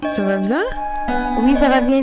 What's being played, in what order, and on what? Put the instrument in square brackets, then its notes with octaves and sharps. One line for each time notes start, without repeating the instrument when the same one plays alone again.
[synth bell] D4 D#5
[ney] G#5
[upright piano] B3
[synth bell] D5 D#5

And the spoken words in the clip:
Ça va bien? Oui, ça va bien.